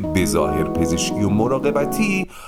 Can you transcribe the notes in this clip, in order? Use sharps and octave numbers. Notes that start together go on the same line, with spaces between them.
D#4
G#3
F#4
E3
B3
F#3
D#4
C#3
C#4
A3
F#4
E3